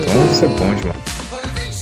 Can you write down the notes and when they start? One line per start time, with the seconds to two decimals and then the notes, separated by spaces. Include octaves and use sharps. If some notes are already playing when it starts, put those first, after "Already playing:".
0.14 F#4
0.19 B2 G#3 B3 D#4 F4